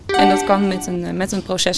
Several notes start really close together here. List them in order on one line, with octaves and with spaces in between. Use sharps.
G4 F#5 D4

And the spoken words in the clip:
En dat kan met een, eh, met een proces.